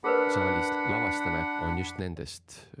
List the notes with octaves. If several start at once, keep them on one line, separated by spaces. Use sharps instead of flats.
D4 G#4 A#4 B4 F#5 B5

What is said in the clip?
saalis lavastame, on just nendest